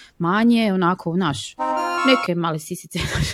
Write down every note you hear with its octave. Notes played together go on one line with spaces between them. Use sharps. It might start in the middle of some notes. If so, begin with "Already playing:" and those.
C4 D#4
F4 F6
F5 C#6 E6